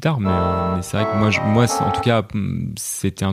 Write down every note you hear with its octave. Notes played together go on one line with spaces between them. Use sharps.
D#3 G3 A3 E6
F2 A2 F#3 A3 E5 C#6
F3 G3 C4 D#5
A#3 C4 C#4 A4